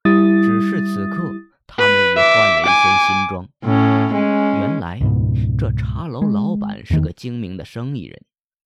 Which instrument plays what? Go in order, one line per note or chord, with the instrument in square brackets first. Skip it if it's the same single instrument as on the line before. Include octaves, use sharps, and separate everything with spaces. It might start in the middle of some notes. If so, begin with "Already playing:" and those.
[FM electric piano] G3 E4 D#6 A6
[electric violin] B4
E5 D6
G#5 D6
[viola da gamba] A2 C#4
G#3 C#4
[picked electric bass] C#2 G#2 B2
G#3
E2 D#3